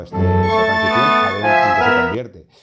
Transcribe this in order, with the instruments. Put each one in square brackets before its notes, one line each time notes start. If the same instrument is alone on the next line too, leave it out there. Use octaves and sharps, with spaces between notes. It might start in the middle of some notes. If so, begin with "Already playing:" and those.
[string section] F#2 [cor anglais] A4
[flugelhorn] A3 [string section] C#6 A6
[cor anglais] B3
[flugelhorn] F3 [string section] E5 [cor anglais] G#5
[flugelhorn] B3 [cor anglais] A#4